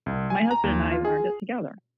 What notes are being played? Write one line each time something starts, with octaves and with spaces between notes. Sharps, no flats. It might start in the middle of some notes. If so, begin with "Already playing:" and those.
C2
G#5
A#5
D#2
F4
G#4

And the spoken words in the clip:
my husband and I learned it together.